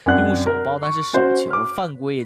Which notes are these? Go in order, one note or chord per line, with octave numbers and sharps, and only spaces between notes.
F#2 C4 D4 F#5 F#6
A#4
C#6
C#4 F#4 C5
D6 F6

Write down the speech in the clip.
用手抱那是手球，犯规！